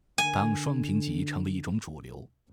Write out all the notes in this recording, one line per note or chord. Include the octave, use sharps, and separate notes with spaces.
D3 G#5